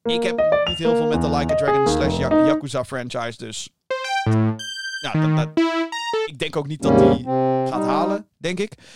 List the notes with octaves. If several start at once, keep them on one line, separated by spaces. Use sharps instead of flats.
A#3
D#5
D5
F7
A#3
E2
D#5
G#4
D#2
F1
D#4
C5
G5
A2
G6
D#3
E4
A#5
A4
D#2 G#2 C3 G3 A#3 C#4
C3 C4
G3 D#4